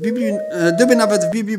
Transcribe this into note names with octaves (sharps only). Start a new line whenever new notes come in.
A#4
B4
C#5
D#5
E5
D#5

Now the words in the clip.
Biblii, e, gdyby nawet w Biblii